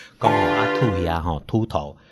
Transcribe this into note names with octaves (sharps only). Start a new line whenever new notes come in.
D3 F4 G4 B4 E5 G#5 A5